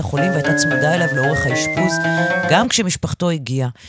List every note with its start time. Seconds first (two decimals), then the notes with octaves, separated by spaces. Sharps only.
0.17 C#3 A6
0.44 D3 G#6
0.71 C3
0.97 C3 A6
1.15 G#6
1.23 C#3
1.33 A#6
1.50 D#3 B6
1.64 C7
1.77 E3 B6
1.91 G6
2.04 E3
2.17 F3
2.30 F#3
2.43 F3